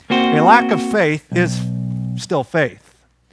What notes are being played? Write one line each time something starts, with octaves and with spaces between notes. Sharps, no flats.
A#3 C4 F#4 C5
B1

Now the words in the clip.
A lack of faith is still faith.